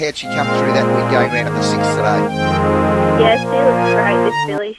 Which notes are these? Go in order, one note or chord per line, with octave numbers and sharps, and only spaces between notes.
A#2 G#3 C4 F5
G#2 D#3 A#3 G#5
F5
F2 D#3 G#3 C4 G5
A#2 F3 A#3 G#5
G#5
D3 A#5